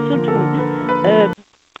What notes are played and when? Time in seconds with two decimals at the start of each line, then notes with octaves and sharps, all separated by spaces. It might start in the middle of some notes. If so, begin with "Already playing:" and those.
Already playing: D3 A#3 A#4
0.13 F3
0.28 A4
0.35 D3
0.58 D3 B4
0.81 A#3
0.89 B4
1.04 F3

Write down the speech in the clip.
zu tun. Äh,